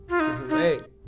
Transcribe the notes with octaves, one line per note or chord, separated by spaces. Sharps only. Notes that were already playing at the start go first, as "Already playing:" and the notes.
F4
D#4
D#4